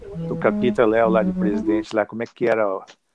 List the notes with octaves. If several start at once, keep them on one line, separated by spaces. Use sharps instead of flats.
E3
G#3
F#3
F#3
F#3
A3
E4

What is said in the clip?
do Capita Léo, lá de presidente, lá, como é que era